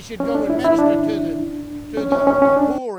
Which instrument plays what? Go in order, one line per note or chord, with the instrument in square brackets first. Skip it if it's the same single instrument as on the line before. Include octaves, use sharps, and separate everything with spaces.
[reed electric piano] C#4
D4
E4
E4
D4
C#4
C#4
C#4
C#4
D4